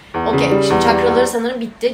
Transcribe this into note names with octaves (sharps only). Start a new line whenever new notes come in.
E2
C#3
G3
E2
G3
E2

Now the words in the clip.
Okey şimdi çakraları sanırım bitti.